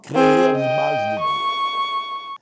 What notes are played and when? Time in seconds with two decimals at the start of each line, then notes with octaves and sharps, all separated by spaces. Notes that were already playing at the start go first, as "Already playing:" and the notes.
0.16 C4 G#4
0.56 D#5 G5
1.20 C#6